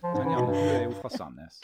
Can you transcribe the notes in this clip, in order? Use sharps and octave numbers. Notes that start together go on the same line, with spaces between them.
F3
G#2
E3
B2
G2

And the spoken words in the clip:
Men Janne, du er jo fra Sandnes.